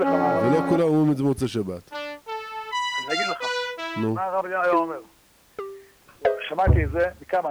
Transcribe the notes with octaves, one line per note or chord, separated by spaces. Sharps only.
F2 C#4
D4
A4
B5
F5
B4
E4
E4
G4
G#4 B4 C5 D#5 E5
D2 G2 B2